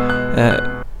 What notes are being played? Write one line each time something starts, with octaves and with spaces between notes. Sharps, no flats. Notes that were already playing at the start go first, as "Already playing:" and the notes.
Already playing: B2 G#3 B3 E6
F#6
F#6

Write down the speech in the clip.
Eh,